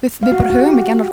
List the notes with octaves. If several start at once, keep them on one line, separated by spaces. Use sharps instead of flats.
F5
F#4
F5
F#4
G4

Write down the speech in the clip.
við, við bara höfum ekki annar